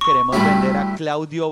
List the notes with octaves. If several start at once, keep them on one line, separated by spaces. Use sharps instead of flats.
C#6
D2 G2 E4 G4 B5